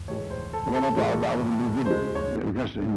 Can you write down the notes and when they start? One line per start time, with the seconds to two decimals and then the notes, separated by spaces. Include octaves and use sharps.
0.08 A2 E3 G#3 C#5
0.30 C5
0.53 A4
0.75 A4
0.97 A2 E3 G#3
1.86 C#3 G#3 C5
2.15 C#5